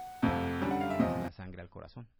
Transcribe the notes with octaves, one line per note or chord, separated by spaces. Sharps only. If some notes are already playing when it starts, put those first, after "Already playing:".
Already playing: F#5
F2 C3 F3 A3
F#2 D3 G3
F#5
F5
E5
E2 C3 F3 D#5